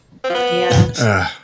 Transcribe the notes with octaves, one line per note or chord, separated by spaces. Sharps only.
C4
F3
B3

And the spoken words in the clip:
Yeah. Uh,